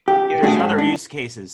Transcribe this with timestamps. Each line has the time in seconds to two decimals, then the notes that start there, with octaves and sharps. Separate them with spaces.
0.08 G4
0.43 A3 D4 F#4 G#4
0.60 G#2
0.78 D4